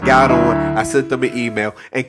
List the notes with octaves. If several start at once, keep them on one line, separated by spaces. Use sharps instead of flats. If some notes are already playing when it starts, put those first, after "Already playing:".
Already playing: D2 D3 F#3
E4